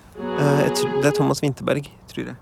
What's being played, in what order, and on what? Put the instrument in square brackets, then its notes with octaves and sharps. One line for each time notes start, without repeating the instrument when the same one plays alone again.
[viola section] F#3 B3 G#4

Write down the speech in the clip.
Tror, det er Thomas Winterberg, tror jeg.